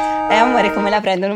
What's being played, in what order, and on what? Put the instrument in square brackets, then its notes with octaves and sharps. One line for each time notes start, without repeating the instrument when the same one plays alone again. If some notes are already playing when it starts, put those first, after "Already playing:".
Already playing: [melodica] D#4 [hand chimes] G#5
[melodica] A#4